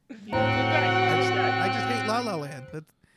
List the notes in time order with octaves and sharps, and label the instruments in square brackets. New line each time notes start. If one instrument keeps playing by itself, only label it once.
[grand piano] A2 A#5 [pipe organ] C4 G5 F#6 [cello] F#4 F#5 [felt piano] C5